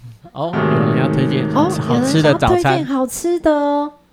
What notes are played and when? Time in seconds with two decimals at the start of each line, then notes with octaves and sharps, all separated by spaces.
0.53 G#2 C3 D#3 F#3 G#3 A3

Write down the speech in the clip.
哦，有人要推荐好哦吃、，好吃的早餐推荐餐，好吃的哦。